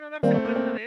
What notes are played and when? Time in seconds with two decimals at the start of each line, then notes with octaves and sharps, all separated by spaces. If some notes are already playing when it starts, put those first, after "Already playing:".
0.23 D#3 G3 A#3 C4
0.34 A3
0.45 A#3
0.56 C4